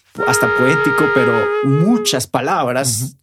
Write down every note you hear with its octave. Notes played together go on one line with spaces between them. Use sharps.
G#4 A#4